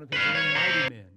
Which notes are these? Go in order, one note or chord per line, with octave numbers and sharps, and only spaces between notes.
B4 F5
C#5
C5 A#5